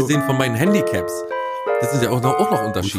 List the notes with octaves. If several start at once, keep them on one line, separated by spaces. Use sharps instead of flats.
C#4 E5 D6 A6
F4 A4 D#5
C5 B5
G#4 A#4 D5 F5
A4 F#5 C6 D#6
C#5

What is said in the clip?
abgesehen von meinen Handicaps. Das sind ja auch noch, auch noch Und Unterschiede.